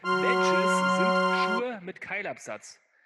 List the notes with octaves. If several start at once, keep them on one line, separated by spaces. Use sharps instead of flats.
F#3 C6 F6